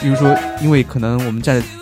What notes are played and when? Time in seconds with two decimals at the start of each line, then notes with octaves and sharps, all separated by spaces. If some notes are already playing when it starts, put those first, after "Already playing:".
0.11 D#5
0.18 B4
0.25 F#5
0.31 E4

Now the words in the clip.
比如说，因为可能我们在